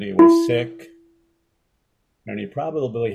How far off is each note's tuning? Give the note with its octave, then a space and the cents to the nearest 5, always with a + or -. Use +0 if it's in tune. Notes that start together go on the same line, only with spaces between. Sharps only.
E4 +25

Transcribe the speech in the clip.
he was sick. And he probably